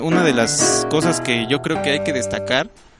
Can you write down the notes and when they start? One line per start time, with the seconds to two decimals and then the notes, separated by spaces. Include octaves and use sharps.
0.11 E3 A3 B3 C#4 D#4 F4
0.43 D3
0.59 A#2 C#3 A#3 D#4 E4 F#4
1.02 E2 B2 E4 F4
1.75 G2 G3 G5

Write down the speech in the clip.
una de las cosas que yo creo que hay que destacar